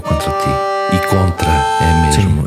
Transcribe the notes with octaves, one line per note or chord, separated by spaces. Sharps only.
D#4 D5
G4 D5
A4 G5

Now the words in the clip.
contra ti. E contra, é mesmo,